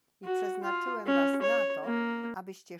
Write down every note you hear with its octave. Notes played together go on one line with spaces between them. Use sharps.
F#4
F4
C#4
C#5
A#3